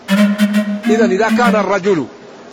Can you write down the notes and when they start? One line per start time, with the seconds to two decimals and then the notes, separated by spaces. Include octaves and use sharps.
0.09 G3
0.16 G#3
0.39 G#3
0.54 G#3
0.84 A#3
1.29 A3
1.44 G3